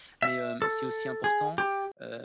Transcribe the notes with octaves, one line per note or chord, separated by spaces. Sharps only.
E5
A4
G#4
G4